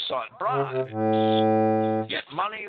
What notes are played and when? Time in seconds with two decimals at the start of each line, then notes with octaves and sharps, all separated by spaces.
0.47 C#3
0.67 C3
0.87 A2